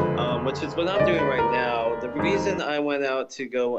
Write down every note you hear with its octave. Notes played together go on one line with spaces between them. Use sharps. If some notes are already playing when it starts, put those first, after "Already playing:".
Already playing: F#1 F2 D3 F3 G#3 B4
D#5
D#2 D3 G#3 D5
B4
A#4
F2 D#3 G#3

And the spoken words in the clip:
um, which is what I'm doing right now, the reason I went out to go